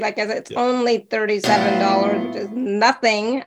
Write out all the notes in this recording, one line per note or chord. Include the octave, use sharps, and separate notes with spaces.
A2 F#3 B3 F4